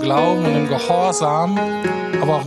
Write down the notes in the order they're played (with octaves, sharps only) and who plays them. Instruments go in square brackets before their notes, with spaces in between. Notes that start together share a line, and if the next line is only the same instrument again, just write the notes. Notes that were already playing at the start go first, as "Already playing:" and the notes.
Already playing: [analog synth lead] D#4
[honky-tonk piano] B3
[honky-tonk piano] A#3 [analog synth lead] C#4
[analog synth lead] B4
G#4
[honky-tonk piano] G#3
F#3
F#3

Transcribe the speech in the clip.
Glauben und im Gehorsam, aber auch